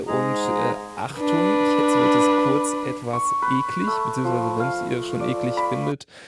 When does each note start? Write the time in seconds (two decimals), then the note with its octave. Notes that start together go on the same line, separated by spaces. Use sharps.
0.07 G#2 G#3 G#4 A#5
1.18 D4 B4
3.13 C#6
3.42 B4
3.87 A3
4.24 F3
4.60 F5
5.20 D5
5.57 B5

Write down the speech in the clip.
Und äh, Achtung, jetzt wird es kurz etwas eklig, beziehungsweise wenn es ihr schon eklig findet,